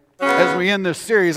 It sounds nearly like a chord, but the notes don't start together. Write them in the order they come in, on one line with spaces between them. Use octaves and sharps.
F#3 C#4 C#3 B3